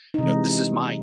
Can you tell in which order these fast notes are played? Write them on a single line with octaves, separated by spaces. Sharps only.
D#4 C3 E3 G#3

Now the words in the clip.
you know, this is mine.